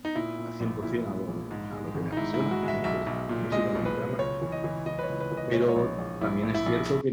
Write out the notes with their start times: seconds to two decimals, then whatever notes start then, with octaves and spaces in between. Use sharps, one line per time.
0.05 D#4
0.15 A#2 E4
0.38 A#2
0.60 A#1
0.82 A#2 E4
1.05 G#3
1.28 A#1
1.51 G#2
1.72 G#3
1.95 G#1
2.12 D#4
2.17 G#2 E4
2.34 E4
2.39 G#3
2.51 F#4
2.63 G#3
2.68 E5
2.84 B1 E5
3.06 B1
3.29 A#2
3.52 G#3 D#5
3.75 B1
3.85 B4
3.97 B1
4.19 C#2 C#5
4.42 E3
4.52 D#5
4.64 E3
4.86 E3 D#5
4.99 B4
5.03 C#5
5.09 C#2
5.20 B4
5.31 E3
5.37 D#5
5.53 G#3 C#5
5.61 D#5
5.68 C#5
5.76 A#1
5.98 A#1
6.21 A#1 E4
6.43 A#1
6.54 E4
6.66 A#1